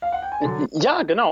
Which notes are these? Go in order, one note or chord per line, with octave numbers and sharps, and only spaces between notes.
F5
F#5
G5
G#5
D3 F#3 A5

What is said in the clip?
Ja, genau.